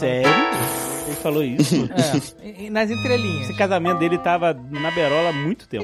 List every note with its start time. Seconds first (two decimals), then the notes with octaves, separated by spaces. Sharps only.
0.23 B3 E4 A4 A#4 C#5 G5
2.89 G#2 D#6
3.85 C4 F5 D6
4.74 D#4 C#5 B5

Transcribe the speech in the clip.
Sério? Ele falou isso? É, nas entrelinhas. Esse casamento dele tava na berola há muito A tempo.